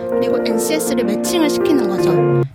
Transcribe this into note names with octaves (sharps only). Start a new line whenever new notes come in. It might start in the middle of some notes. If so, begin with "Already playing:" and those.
Already playing: A#2 F3 A#3 C5
A#2 A#4
D4
A#4
F3 A4
A#3
A#2
D4
F3 F4
A#3
A#2 G4
D4
F3 F4
A#3